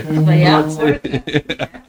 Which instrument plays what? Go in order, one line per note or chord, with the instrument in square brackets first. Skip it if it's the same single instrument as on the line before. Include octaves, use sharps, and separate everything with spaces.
[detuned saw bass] D#3